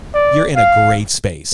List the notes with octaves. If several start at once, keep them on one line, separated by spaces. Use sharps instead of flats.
D5
F5